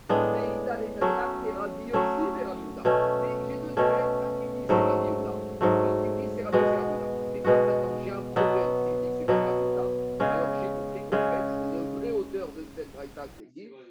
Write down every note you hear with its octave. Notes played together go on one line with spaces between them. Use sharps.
A2 G#3 B3 D4
F#3 A3 C#4
F#3 A3 C#4
B2 A3 C#4
B2 A3 C#4
G#2 F#3 A3
G#2 F#3 A3
B2 G#3 B3 F#4
B2 G#3 B3 F#4
B2 F#3 B3
B2 F#3 B3
C#3 G#3 C#4
C#3 G#3 C#4